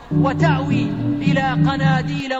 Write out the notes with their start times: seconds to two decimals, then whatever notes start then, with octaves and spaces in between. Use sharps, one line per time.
0.11 F#2 D#3 F#3 D4 F#4
0.40 F#2 D#3 F#3 D4 F#4
0.69 A#2 G#3 B3 D4
0.97 A#2 G#3 B3 D4
1.26 F2 D#3 F#3 D4
1.54 F2 D#3 F#3 D4
1.83 G#2 D#3 F#3